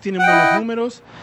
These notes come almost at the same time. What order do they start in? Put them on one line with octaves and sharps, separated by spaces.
F#5 G5 D#5 E4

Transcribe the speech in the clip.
tienen buenos números,